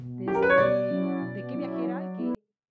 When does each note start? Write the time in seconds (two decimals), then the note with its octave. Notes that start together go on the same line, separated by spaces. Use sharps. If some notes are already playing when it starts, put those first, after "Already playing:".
Already playing: B2
0.26 F#3 C#4 E4 G4
0.35 A#4
0.43 B4
0.50 C#5
0.57 B2 D5
0.90 F#3 C#4 E4
1.22 B2
1.54 F#3 C#4 E4
1.86 F#3
2.18 B3 E4